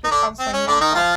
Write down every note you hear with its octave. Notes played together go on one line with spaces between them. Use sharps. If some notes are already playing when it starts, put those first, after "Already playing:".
D#4
D3 D4
C4
C#4
D3 D4
D#3 D#4
F3 F4